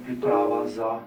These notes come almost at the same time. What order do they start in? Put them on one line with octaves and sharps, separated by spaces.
G#4 D5 D#4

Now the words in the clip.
priprava za